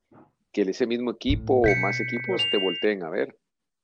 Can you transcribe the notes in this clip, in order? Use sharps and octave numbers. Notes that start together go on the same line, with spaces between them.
A2
B2 G6 B6 C#7
F7